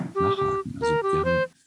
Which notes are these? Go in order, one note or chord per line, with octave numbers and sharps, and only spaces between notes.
G4
G4
A#4
G4
C5